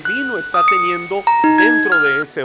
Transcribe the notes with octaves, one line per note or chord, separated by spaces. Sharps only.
F#6
D#6
C#7
A#5
D#4
G#6
F6